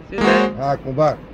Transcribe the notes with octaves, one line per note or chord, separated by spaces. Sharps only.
G#3 A#3 F#4 C5